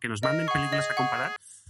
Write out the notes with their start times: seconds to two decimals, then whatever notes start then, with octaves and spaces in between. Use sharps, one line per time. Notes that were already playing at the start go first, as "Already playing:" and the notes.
0.23 A#4 D#5
0.48 G#4 F#5 C#6
0.73 D#5
0.97 F#5 C#6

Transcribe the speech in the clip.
Que nos manden películas a comparar